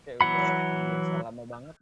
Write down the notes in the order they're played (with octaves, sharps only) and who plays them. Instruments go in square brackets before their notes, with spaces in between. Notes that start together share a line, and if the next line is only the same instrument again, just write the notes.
[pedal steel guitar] E3 F#3 F#5 B5